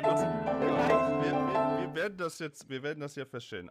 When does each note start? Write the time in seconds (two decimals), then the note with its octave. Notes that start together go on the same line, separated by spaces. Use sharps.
0.03 D3 E5 A5
0.19 E2
0.32 A3
0.46 C4 D5 G5
0.61 D3 G4 C5
0.75 E2 A4 D5
0.90 C4 C5 E5
1.05 D3
1.19 D3
1.33 C4 D5 G5
1.47 C4
1.54 E5 A5
1.62 D3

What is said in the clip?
Wir machen, ja, wir, wir, wir werden das jetzt, wir werden das ja feststellen.